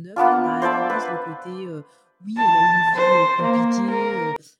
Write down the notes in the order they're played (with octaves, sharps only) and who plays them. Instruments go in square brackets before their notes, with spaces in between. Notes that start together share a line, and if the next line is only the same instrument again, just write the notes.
[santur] A#3 B3 D4 F4
C5 D5 E5 A5
B4
[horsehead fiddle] A5
C5
A#3
A#4